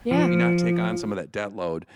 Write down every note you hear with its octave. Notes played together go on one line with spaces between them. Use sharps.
F3